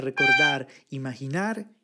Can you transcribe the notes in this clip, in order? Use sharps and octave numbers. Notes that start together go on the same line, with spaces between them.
G5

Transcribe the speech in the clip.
recordar, imaginar